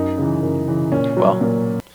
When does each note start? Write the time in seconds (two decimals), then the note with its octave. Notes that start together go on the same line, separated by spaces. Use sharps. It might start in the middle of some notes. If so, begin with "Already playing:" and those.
Already playing: F#2 D#4
0.18 C#3 E3
0.43 F#2
0.68 C#3 E3
0.92 A#2 C#4
1.17 F#3
1.41 A#2